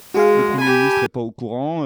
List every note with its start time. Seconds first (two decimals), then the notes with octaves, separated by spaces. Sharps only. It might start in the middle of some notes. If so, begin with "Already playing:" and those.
0.14 G#3 F#4 G#4 F5
0.61 G4 G#5 A5 B5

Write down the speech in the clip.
Le Premier ministre est pas au courant.